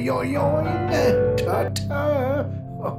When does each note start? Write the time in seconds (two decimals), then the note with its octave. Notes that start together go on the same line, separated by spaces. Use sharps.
0.34 D#1 C#2 D#6
0.64 D4 F4 E5 F#5 B5
0.87 B3 D4 F#4 G4 A4 B4
1.06 C#5
1.24 B2
1.52 G4 A4 D5